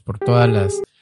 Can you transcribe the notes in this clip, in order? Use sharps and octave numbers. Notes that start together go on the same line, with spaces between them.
G4
G#4
G4
G#4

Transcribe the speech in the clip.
por todas las